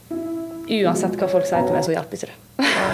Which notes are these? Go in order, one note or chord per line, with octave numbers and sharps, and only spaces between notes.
E4
B2 F3 G#3
C#5
B1 B2 B4 C#5 F#5 A#5